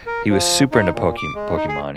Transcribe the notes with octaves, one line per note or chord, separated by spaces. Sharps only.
A#4
F3
D#4
A#2
D6
G#3
D#4
G#4